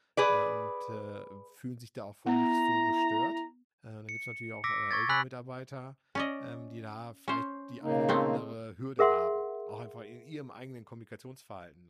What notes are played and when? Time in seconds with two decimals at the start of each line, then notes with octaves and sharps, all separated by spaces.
0.17 G#4 B4 D5
2.26 B3 E4 A#5
4.09 C#7
4.64 D6 E6 A#6 B6 D7
4.91 C#6 G#6 A6
5.09 G#5 B5 E6 F#6 B6 F#7
6.15 C#4 D5 D#5
7.28 C#4 C5
7.83 C#3 A#3 D#4
8.09 G#3 A3 C4
8.99 G#4 A#4 E5 F#5 C6